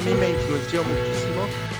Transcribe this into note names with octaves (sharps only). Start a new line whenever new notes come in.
A#3
B2 B3
B2 B3